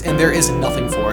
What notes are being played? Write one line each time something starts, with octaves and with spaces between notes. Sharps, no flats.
E2 D3 F3 C5
B4
D5
C5